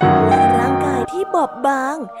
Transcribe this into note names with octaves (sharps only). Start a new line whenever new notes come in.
F#2 D#3 F#3 F#5
G5